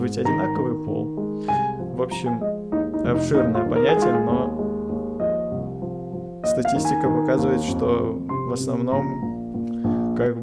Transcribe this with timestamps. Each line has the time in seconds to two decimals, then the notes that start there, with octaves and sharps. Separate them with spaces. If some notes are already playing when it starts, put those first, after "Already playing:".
Already playing: G#2 G#3
0.25 D#3 A#5
0.56 D#3
0.87 D#3
1.17 G#3
1.48 C2 G#5
1.80 F3
2.11 F3 A#5
2.26 G#5
2.41 G#3 D#5
2.72 D#2 D#4
2.94 D#4
3.04 F1
3.14 D#4
3.34 D#2 D#4
3.55 F4
3.66 D#3
3.76 A#4
3.89 G#4
3.96 G#3
4.02 F4
4.14 G#4
4.28 D#2
4.59 G#3
4.89 D#2
5.20 F3 D#5
5.51 C2
5.82 F3
6.13 F3
6.44 D#2 D#5
6.65 F5
6.75 D#3
6.85 G#5
7.06 D#3
7.37 D#2
7.68 F2
7.99 F2
8.29 C3 C6
8.60 C3
8.92 A#1 A#5
9.22 A#2
9.54 A#2
9.84 A#1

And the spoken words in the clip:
быть одинаковый пол. В общем, обширное понятие, но статистика показывает, что в основном как